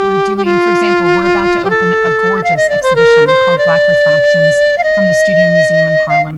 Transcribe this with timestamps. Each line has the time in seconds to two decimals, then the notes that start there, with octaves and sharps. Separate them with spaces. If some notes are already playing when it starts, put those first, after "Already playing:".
Already playing: G4
0.37 G4
0.45 F4
1.65 G4
1.70 A4
2.44 F5
2.57 D#5
2.70 D5
2.83 C5
2.96 A#4
3.27 C5
3.58 D5
4.78 F5
4.84 D#5
6.09 F5